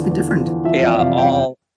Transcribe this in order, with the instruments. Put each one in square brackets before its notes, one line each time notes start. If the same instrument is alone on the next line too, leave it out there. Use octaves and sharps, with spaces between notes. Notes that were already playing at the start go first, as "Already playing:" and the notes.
Already playing: [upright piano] E2 D3 F3
E2
F3
E2
F3 E5
F2 D5
C3 F5
F2 G5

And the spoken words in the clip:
be different. yeah all